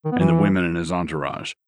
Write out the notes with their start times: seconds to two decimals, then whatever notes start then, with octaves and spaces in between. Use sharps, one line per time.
0.04 D#3
0.12 B3
0.19 E3